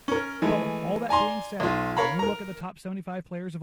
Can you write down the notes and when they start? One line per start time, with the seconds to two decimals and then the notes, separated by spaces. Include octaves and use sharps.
0.08 C#4 A#4
0.42 E3 G#3 A3
1.09 D5 G#5 A#5 C6
1.60 B1 F4
1.97 A#4 C#5 F5 A#5 B5
2.19 A#4 A#5